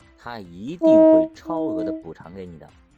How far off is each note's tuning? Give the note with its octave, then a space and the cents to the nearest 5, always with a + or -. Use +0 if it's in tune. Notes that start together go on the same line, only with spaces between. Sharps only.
D#4 +35
D#4 +40